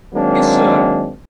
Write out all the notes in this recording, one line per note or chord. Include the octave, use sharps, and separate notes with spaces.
D#3 F#3 G#3 A#3 C4 D4